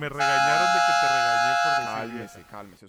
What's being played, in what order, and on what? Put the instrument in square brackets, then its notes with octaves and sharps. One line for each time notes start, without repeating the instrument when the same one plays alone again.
[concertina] F5 G#5 E6 F#6